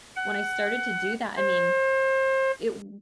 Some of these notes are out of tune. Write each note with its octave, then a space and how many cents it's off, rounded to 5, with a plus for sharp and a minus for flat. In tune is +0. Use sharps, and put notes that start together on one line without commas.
F#5 +20
C5 +30